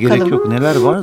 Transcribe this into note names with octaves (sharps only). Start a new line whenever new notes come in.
F4
F#4
F4
F#4
G#4
F#4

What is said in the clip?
gerek yok. Neler var?